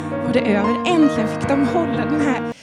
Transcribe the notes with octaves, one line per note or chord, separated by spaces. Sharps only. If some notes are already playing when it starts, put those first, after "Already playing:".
Already playing: G2 D#3 A#3
C#4
A#3
A#5
A#3 C6
D#3
D#5
G#1
G2
A#3
D#3
A#3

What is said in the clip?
var det över. Äntligen fick de hålla den här